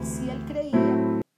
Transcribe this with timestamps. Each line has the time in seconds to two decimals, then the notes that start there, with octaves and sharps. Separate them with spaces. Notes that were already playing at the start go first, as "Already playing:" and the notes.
Already playing: D2 C3 E3
0.73 A2 F#3 A3 C4 E4